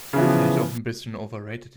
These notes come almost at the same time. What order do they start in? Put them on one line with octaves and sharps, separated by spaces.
C#3 E3 B3 F3